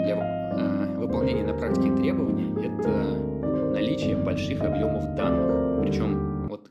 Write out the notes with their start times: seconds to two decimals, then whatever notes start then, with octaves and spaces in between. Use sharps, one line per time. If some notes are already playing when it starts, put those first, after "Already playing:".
Already playing: G#1 G#2 F3 D#5
0.21 F5
0.51 G2 F3 C4 D#4 D5
1.09 D#2 D3 G#3 C5
1.21 A#4
1.33 G#4
1.45 A#4
1.67 G2 F3 G#3 C4 G4
2.26 G#2 F3 A#3 D#4
2.56 G#4
2.79 G#4
2.84 D2 D3 G#3 C4 A#4
3.43 G2 D#3 G3 C4 D5
3.54 C5
3.63 A#4
3.73 C5
4.02 G1 F2 C3 D#3 G#3 D5
4.60 D#2 D3 G#3 D#4 D#5
4.72 F5
4.83 D#5
5.19 D2 C3 F3 D5
5.38 C5
5.49 A#4
5.78 D#2 D3 G3 C4 D#4
6.07 G4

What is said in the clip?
для э, выполнения на практике требования– это наличие больших объемов данных. Причем вот